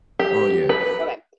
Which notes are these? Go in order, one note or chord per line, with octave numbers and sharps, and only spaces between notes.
G4
B4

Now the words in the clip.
Oh yeah, Okay.